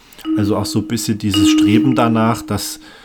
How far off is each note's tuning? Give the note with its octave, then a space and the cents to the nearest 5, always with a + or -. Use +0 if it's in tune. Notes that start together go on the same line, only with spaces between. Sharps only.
D#4 +25
D#4 -5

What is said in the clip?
Also auch so ein bisschen dieses Streben danach, das